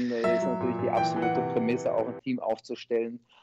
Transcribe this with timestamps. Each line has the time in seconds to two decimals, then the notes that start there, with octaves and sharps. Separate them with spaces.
0.24 F#3 E5
0.42 F#3
0.60 A#2
0.79 A#2
0.97 E3 G5
1.16 E3
1.22 F#5
1.35 C3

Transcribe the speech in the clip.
äh, ist natürlich die absolute Prämisse, auch ein Team aufzustellen,